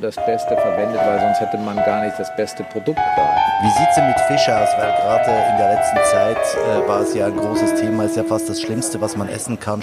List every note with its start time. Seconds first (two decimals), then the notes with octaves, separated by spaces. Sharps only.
0.17 D#5 F5
0.48 D#5
0.57 D5 E5
0.77 D5 E5
0.98 E5 F#5
1.17 F5 G5
1.77 E5 F#5
2.97 F#5 G#5
3.17 F#5 G#5
3.37 G5 A5
3.65 G#5
3.76 F5 G5
3.96 E5 F#5
4.16 E5 F#5
4.36 E5 F#5
4.57 D#5 F5
4.83 D#5 F5
5.10 E5 F#5
5.28 G#5
5.37 F5 G5
5.56 F5 G5
5.76 E5 F#5
5.96 D5 E5
6.16 D5 E5
6.36 C#5 D#5
6.56 G#4 A#4
6.75 F#4 G#4
6.96 E4
7.16 E4
7.36 D#4
7.55 E4